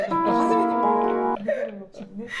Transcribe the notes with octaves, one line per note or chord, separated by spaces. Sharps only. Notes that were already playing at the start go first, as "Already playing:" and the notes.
E4
A#3
E4
A#4
G#3
F#4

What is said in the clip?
よね初めて見たみたいな